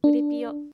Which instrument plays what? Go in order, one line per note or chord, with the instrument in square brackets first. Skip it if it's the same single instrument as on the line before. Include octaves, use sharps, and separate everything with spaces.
[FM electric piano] D4